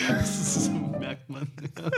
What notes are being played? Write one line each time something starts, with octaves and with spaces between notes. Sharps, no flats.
D2 D3 G3 D4 D#5
A1 G2 D#3
D5